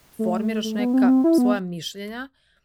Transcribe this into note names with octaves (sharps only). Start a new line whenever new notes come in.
A3
A3
B3
C4
B3
C4
E4
B3